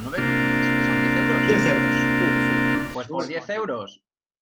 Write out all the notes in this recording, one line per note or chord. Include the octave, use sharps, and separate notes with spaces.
C3 A#3 D4 F4